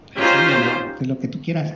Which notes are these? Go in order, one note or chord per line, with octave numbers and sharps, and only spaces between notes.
C#4 D#4 F4 G4 C5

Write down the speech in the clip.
Sí, de, etcétera. lo, de lo que tú quieras.